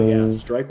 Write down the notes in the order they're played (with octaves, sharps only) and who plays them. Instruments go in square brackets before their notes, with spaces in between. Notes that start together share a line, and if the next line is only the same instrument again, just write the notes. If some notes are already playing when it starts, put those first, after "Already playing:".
Already playing: [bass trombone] A2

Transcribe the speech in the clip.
yeah, strike